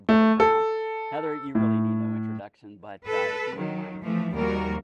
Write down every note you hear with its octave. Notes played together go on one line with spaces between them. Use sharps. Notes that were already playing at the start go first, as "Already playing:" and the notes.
A3
A4
A2
A4 B4
D#3 F#3
E3 F3 A3
D#2 F3 G3 A#3 F#4 A#4